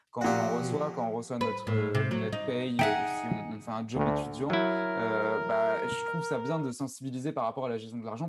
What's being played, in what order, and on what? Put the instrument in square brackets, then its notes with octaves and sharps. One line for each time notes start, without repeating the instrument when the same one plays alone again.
[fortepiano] A#2 F#5 [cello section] F3 [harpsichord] F#4 G4
[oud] B4
A2
C3
F#3
D#4
[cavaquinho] D#4 G#4 F#5 [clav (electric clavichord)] E5 G5
[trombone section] D2
[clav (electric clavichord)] F#3 E4 [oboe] A#4